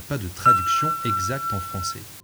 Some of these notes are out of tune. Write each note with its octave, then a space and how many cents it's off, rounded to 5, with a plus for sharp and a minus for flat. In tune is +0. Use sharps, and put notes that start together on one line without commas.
E6 +40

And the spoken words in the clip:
pas de traduction exacte en français.